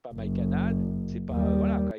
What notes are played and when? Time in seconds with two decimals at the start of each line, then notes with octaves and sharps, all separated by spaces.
0.14 F#1
1.30 D#2 G3